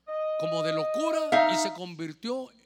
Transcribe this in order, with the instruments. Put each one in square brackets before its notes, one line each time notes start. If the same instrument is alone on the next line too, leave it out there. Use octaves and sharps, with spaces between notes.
[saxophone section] D#5
[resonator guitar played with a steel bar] D#4 E5 F5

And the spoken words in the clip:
como de locura y se convirtió